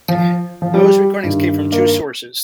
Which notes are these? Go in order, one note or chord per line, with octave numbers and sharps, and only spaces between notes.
F3
F3
G3
G2 D#3
A#3